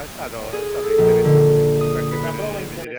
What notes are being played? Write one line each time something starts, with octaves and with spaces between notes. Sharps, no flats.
G#4
A4
A#1
D3
D#6
B4